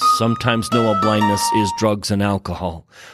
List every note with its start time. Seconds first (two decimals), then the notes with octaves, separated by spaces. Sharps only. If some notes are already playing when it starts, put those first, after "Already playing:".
0.01 D#6
0.72 E5
1.02 D5
1.21 A#5